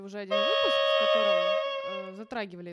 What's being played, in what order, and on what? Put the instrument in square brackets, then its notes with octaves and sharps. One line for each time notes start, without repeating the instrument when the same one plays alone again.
[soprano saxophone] C#5 [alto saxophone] D#5